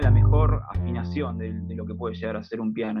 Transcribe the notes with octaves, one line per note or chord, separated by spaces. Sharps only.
G1 B2
F2